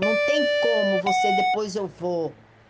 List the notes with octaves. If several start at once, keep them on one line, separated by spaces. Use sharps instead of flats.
D5
F#5